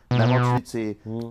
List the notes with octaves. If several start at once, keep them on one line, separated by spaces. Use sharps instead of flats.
B2
A#2
B2